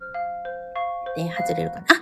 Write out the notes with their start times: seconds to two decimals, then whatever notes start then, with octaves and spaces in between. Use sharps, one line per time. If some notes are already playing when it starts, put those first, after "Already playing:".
Already playing: C5 F6
0.14 F5
0.45 C5
0.76 F5 C#6
1.06 C5
1.36 F5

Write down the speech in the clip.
で、外れるかな